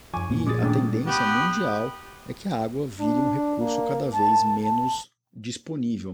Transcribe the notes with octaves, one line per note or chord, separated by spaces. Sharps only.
F#2 F3 G#5 C#6 D6
A#2
G#3 D6 D#6 A6
G#2 D#3 A3 C#4 D4 D6
B3 G4
D4
A#3
A5
A5